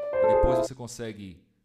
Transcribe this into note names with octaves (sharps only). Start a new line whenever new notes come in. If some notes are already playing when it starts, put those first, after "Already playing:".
Already playing: D5
C5
A4
G#4
F4
E4